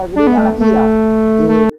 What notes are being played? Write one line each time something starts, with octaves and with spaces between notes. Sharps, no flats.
D4
B3
A3
A3
A3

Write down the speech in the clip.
agregan las guías, eh,